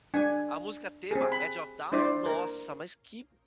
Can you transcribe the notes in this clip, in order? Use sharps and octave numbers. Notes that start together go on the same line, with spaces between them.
D4 G#5
C4 G#4
B5
D4 E4 C5 D5
A#4